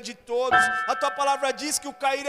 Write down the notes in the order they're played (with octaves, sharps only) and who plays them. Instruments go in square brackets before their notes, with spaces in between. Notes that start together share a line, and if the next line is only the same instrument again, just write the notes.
[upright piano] F#5 E6 G6 A6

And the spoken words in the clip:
de todos. A tua palavra diz que o cair